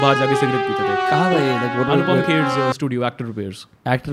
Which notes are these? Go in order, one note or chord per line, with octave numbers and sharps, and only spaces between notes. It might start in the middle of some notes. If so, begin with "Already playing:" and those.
Already playing: G#4
G4
F#4
C#4
C#4
C4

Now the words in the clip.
बाहर जाके सिगरेट पीते थे। कहाँ था ये like Anupam Kher's studio actor repairs actor